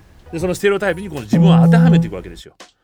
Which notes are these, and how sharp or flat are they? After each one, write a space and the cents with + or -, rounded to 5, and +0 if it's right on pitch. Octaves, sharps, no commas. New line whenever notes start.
E3 +25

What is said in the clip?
でそのステレオタイプにこの自分を当てはめていくわけですよ。